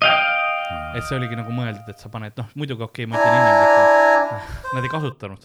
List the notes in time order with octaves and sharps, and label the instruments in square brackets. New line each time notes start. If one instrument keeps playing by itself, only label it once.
[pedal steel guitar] D#5 F5 G5
[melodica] D4 E4 G#5 A#5
C5